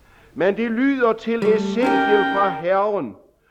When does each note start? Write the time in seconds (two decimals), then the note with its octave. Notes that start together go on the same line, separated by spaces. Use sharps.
1.42 G3 A3
1.83 C#4 D#4 G4 A#4 G5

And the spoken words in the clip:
men det lyder til Ezekiel fra Herren.